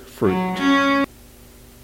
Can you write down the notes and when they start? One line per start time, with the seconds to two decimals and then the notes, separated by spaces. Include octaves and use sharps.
0.24 F#3
0.58 C#4